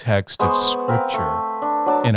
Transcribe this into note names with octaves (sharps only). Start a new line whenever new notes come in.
G#3 B3 C5 C#6
C4 A#4 B4 F5
A3
D4
F#3 D4 A5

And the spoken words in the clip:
text of Scripture in